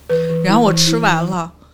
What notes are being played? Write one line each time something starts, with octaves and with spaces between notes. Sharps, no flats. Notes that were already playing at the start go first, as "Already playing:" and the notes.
E3 B4
E3
E4
E3
E4
E3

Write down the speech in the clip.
然后我吃完了，